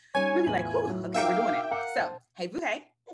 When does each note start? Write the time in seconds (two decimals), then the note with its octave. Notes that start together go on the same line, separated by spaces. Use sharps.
0.15 G3 C#4 D#4 C#5 G#5
0.47 E2 A2 F4 F#7
0.86 A2 F#3
1.14 D#4 F#4 A#4 E5 F5 G5 D6
1.71 A#4 F5 F#5
1.98 C5 A5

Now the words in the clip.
really like, whew, okay, we're doing it. So, hey, boo, hey.